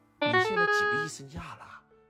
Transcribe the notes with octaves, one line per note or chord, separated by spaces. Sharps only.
D4
F#4
A4
G#4
G#4